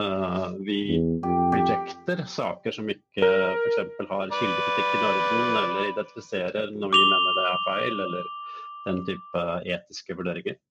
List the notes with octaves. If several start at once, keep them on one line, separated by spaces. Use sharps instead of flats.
E2
F2 G4
G4
A#4
B4 D5 B5
D6 F7 G7